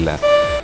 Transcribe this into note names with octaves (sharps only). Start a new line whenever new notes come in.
D5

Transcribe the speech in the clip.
la